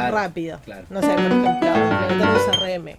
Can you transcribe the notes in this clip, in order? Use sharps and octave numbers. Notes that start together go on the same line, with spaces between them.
D4
F#3
B3
F#5
E4
A2
G2
F#3
G2
B4
G7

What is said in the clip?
Claro, rápidos. claro. No sé, por ejemplo, implementar un CRM,